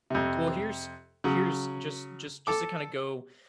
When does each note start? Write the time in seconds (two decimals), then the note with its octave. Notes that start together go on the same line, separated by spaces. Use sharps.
0.10 F2 C3
1.24 C#3 F#3
2.47 A4 D6